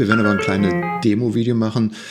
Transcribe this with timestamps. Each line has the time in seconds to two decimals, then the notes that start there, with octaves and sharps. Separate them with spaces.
0.12 F6
0.25 C#5
0.39 A4
0.59 F3
0.83 G#4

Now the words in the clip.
Wir werden aber ein kleines Demo-Video machen